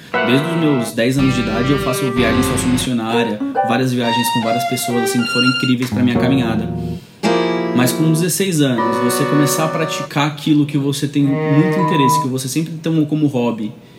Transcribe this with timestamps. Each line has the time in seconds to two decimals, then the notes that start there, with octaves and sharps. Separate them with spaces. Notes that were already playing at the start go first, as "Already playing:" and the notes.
0.14 A#2 F#3 A#3 B4 E5 F#5
1.19 G#1 G2 E3 G3
1.52 G4
2.17 G1 F2 G#2 F3 F#3 C4
3.10 F#4 A#4
3.40 C#4
3.55 B4 C5 D5 G5
4.05 A#5
4.44 F5
4.92 G4
5.20 F6
5.92 G#2
6.15 E2 A#2 F#3 A#3
7.23 F3 A#3 E4 G4 G#4
8.78 F#3 B3 F4 F#4 D5
11.25 D#3
11.79 B5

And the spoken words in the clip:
Desde os meus 10 anos de idade eu faço viagem sociomissionária, várias viagens com várias pessoas assim que foram incríveis para minha caminhada. Mas com 16 anos, você começar a praticar aquilo que você tem muito interesse, que você sempre tomou como hobby,